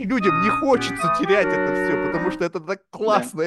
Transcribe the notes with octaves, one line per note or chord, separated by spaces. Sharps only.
B2 C#4 D4 D#5 D#6
A#2 B3 C#4 G4
E3 A3 D#6
G4
F#3 D4 F#4 A#4
F3 G3 C4 D4 D#4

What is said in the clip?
людям не хочется терять это все, потому что это так классно да.